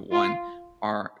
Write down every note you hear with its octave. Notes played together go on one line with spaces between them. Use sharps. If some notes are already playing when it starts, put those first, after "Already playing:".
F4